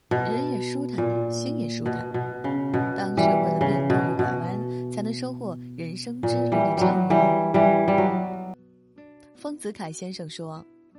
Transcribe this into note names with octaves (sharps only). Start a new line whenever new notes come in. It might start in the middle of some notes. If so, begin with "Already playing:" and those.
B2
A#2
B2
B2
C#3
B2
E3 G3
C#3
B2
B2
A#2
E3 G3
F#3 G3
E3 G3
E3 G3
G3
F#3